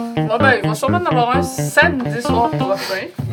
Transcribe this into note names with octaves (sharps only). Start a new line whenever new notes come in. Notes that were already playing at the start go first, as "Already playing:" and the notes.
Already playing: A#3
D#3
G#2 D4
D#3
G#2
D#3
F2 C4
D3
F2
D3
D4
F2 C4
D#4
D3
C4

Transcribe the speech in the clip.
Ouais, ben, il va sûrement en avoir un samedi soir prochain.